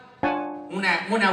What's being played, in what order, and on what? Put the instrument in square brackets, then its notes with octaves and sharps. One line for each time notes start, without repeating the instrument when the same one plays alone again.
[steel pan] D4 F4 C#5 F#5 G#5 A5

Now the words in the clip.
una, una